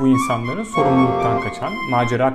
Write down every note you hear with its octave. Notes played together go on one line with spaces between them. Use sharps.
C#6
D6
C#6
C6
F2 C3 F3 A#3 C#6
C#6
D6
C6
C#6
C6